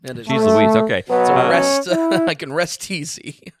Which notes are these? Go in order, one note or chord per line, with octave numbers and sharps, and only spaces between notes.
A3
B2 F#3 B3
C#4
E4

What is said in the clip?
It is. Jeez nice. Louise. Okay, It's a Uh, rest. I can rest easy.